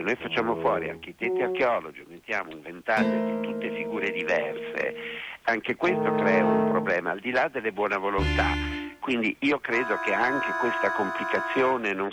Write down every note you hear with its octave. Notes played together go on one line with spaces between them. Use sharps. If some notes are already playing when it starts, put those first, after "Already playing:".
E2
F#3
E3 A3 A#3 D#4 A#4 C5
A2 D#3 A3
D2 D4 F4
E4 F4 F#5 D#6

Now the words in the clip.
noi facciamo fuori architetti e archeologi, mettiamo un ventaglio di tutte figure diverse, anche questo crea un problema, al di là delle buone volontà. Quindi io credo che anche questa complicazione non